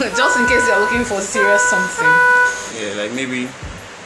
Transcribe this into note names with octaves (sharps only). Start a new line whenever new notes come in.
A#4
B4
C5
B4
A#4
B4